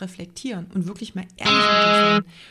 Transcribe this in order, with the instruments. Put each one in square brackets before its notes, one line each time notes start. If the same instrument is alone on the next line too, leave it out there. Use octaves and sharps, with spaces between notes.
[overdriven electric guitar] G#3 [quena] E6